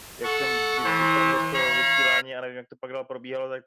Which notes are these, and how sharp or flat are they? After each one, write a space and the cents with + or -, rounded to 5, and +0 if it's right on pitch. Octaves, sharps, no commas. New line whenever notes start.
A4 -10 F#5 -20 C#6 +0
E3 -20 C5 +35
C#5 -25 F5 -30 A#5 +40